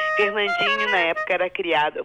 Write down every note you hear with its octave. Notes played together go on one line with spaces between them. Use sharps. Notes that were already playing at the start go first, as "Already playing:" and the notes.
Already playing: D#5
F5
F5
C#5
C#5
B4
A#4
D#5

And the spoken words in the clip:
Fernandinho na época era criado,